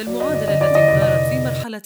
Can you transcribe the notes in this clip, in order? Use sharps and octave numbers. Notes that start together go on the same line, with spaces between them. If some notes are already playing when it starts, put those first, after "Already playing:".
F#3 D5
D#5
G1
D5
D3 D#5
D5
D3 D#5
F1 D5
D#5